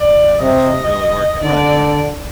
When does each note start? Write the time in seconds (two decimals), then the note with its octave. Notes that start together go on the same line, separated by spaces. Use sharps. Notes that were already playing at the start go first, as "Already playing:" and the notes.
Already playing: D5
0.41 C3 D#5
1.41 D3 D5